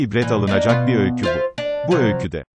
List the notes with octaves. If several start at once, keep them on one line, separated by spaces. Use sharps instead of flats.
A#2 E3
A#3 D4 D#4
B2 B3 F4
F4 C5 E5
D4
C3 F3 F#3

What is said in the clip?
ibret alınacak bir öykü bu. Bu öyküde,